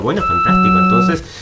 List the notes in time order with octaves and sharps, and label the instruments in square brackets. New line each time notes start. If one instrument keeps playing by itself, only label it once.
[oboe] E6
[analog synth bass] F#3